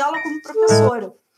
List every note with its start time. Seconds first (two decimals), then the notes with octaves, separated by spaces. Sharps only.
0.14 A#6 D7
0.55 A4
0.69 A2 G#3